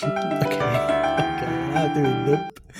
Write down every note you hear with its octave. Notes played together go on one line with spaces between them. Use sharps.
G3 E5
G5
D3 E5
B4
D2 D5
E5
D2 E5
G5
E2 G5
E3
D3 G5
G3 G5
G5